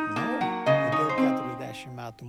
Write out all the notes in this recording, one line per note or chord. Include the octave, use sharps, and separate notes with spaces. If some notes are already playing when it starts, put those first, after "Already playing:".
Already playing: D#4
A#3 A5
F#3 F#5
C#3 D#5
D#4 C#5
C5
C4